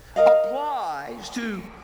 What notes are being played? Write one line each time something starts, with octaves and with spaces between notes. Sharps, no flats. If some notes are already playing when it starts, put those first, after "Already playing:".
A#4 D#5 F5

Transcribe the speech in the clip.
applies to